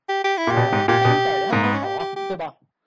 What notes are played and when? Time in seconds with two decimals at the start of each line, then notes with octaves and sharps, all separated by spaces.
0.09 G4
0.24 G4
0.38 E4
0.47 A#2 G4
0.57 B2
0.73 G#2
0.88 A#2 G4
1.05 B2
1.51 G#2 A#3
1.63 B3
1.73 C#4
1.84 G4
2.00 G4
2.16 G4